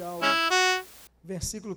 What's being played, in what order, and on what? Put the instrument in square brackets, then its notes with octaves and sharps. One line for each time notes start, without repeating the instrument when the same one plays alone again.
[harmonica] G#3 C#4 E4
F#4